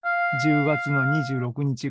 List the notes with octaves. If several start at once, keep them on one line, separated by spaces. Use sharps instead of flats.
F5